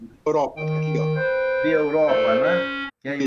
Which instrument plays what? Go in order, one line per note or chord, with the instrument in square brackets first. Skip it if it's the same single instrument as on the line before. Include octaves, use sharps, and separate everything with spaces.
[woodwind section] D#3 [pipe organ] G5
[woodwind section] C4 B4 C5
[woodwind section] A#2 D#4 C5 [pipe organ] A3 A4
[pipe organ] C#4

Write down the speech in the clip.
Europa, tá aqui, ó. De Europa, né? Que é a Isso.